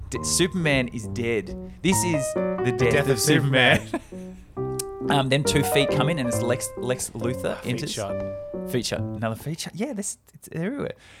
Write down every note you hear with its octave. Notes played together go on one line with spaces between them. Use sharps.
D#2 C6
D#3 G3
G2
F#3
A2 A#5
D#5
F#3 D5
F#4
D#2 G4
D3 G3
A2
F#3
C2 G4
C3 G3
G2 A#4
F#5
D#5
D5
D3 G3 C5
D5
A2 C5
G3
F#2 C5
F#3
G2 D5
F#3
A2